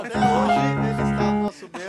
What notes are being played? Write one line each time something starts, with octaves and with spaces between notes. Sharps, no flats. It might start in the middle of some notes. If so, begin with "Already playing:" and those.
C#2
F#5
G#3
F5
C#3
C#2
C#2
G#3